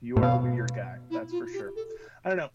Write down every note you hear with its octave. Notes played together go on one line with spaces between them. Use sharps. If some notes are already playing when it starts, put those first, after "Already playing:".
A2
B2 F5
E4
F4
G4
A4